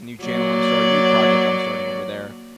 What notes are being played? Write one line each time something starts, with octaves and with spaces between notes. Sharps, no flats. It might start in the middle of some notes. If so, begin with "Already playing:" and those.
F#3 A#3 D5